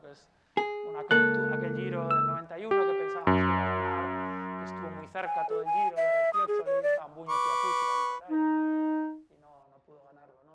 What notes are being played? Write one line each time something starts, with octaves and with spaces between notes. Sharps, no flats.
G#4
C#2 A#3 A4 F#6
E6
G4
F#2
G#5
A4
G#5
E5
D#6
G#4
C#5
D5
B4 C#6 D6
D#4